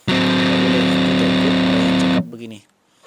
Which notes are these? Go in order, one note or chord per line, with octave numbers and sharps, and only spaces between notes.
F#3 C4